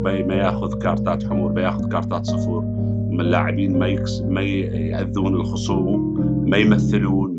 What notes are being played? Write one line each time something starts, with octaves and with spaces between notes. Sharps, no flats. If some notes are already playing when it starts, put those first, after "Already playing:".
Already playing: C2 A#2 G#3 A#4
D5
C2 A#2 G#3 C5
C2 A#2 G#3
C2 A#2 G#3 D5
G#1 G#2 G3 A#3
G#1 G#2 G3 A#3 D#5
G#1 G#2 G3 A#3
G#1 G#2 G3 A#3 C5
A#1 G#2 G3 A#3 C5
A#1 G#2 G3 A#3
A#1 G#2 G3 A#3
A#1 G#2 G3 A#3
C2 C3 F3 G#3 F4
D#4
C2 C3 F3 G#3 D4
C2 C3 F3 G#3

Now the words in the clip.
ما ياخذ كارتات حمر ما ياخذ كارتات صفور. من اللاعبين ما ما يأذون الخصوم. ما يمثلون